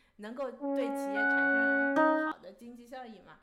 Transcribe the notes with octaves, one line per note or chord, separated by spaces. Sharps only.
C#4
F#5
D#4